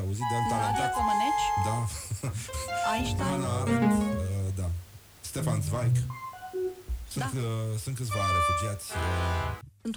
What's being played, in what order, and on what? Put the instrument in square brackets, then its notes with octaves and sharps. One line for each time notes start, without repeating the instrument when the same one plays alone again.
[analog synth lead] G#5 [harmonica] B5
[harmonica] G4 A5
F#4 F#5
[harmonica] G#4 A4 C6 [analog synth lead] G#5
[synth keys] C5
F5
A5
A#1
F#3
G2
A#3
G#3
C#5
[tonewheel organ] D#3
D3
B2
C6
F#5
F#4
[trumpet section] D5 D6
G#3 B3 C4 E4 G4